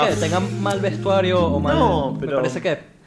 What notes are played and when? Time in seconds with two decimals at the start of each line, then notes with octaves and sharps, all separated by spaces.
0.08 G#2 G#3 F4
0.16 G#4
0.33 F4
0.41 A#2 G#3 A#4
0.52 F4
0.63 D#4
0.74 G#3 A#4
0.76 A#2
0.82 G#4
0.90 D#4
0.99 F4
1.06 G#2 F3 G#3
1.39 F2 F3 G#3 D#4
1.47 C4
1.55 D#4
1.64 C4
1.71 D#2 D#3 G#3
2.06 D#3 G#3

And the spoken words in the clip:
porque tengan mal vestuario o mal. No, pero- Me parece que